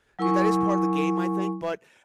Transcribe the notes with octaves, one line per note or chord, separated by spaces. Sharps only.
F#3 E4 A#4 G#5 C#6